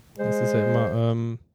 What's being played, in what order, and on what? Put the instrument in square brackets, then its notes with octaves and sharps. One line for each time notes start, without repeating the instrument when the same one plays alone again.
[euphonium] G#3 [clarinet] C5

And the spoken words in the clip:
Das ist ja immer ähm,